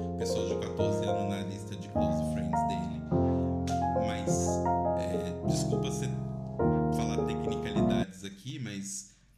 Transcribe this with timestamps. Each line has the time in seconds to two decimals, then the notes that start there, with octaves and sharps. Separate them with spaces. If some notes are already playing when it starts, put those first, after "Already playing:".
Already playing: F2 F3 F4 G#4
0.21 A#4
0.30 C5
0.38 F4 A#4
0.49 G#4 C5
0.78 G#2 F3 A#4 D#5
1.07 C5 F5
1.95 D#2 D#3 D#5 G#5
2.53 F5 A#5
3.11 F2 C3 F3
3.70 F5
3.82 G#5
3.96 C5 F5
4.27 F2 C3 F3 C5 F5
4.46 D#5 G#5
4.65 F5 A#5
4.85 D#5 G#5
5.14 G#4
5.43 C2 C3 D#3 F4
5.72 G#4
6.59 D#2 D#3 F4 A#4
7.18 G#4
7.47 G#4
7.75 C2 A#2 F3 F4